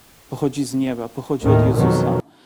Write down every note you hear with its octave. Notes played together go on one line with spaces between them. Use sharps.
D#2 A2 D#3
F2 B2 D#3 F#3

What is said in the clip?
pochodzi z nieba, pochodzi od Jezusa.